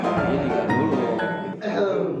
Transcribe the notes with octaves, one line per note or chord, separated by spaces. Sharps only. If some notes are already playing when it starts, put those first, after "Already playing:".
E4 F4 D#5 C6
A#1 E2 C#4 D5 E5 F6
A3 D4 F#4 G4 A4 F#5
G#2 C#3 B3 A#5 A#6
G3 A#3 D#4
E4 A5 F#6 G#6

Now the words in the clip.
dia nikah dulu.